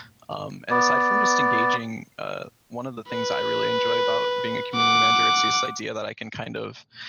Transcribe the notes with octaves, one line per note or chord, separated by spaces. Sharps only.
B3 D5
B4
F#5 D6